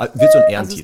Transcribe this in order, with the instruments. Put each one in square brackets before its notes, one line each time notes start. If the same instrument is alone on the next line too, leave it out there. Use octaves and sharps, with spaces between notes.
[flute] D#5